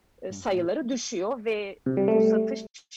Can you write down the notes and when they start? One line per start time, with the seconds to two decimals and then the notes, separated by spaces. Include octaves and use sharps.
1.86 C3
1.97 G3
2.08 A3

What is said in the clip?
sayıları düşüyor ve bu satış